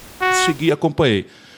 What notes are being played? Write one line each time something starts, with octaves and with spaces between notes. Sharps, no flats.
F#4